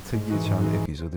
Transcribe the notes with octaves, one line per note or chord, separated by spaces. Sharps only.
G#2
E3 G#3 D#4 F#4
G#2
E3 G#3 D#4 F#4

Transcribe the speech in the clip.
طی چند اپیزود